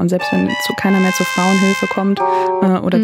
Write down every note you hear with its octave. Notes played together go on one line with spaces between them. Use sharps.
D5 G#5 A5 C#6
B5
C5
F#3 G4